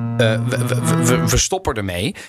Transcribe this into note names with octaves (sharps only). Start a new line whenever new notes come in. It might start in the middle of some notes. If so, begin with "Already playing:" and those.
Already playing: A#2
B2
E3